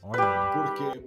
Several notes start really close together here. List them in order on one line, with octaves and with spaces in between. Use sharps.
B4 G4 G3